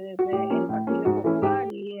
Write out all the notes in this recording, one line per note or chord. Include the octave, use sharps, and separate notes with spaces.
F#4
A2 G4
F3 A#3 C#4
A2
F3 A#3 C#4
G#2 F#4
E3 A3 C#4 E4
G#2 G4